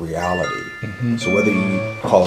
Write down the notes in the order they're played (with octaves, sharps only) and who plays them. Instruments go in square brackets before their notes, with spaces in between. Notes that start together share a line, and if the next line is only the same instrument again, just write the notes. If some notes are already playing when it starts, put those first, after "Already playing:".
[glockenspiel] A6 B6 F7
D#6 F6 C7
[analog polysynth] A2 C#5 [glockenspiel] D6 D7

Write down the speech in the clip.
reality. Mm-hmm. So whether you call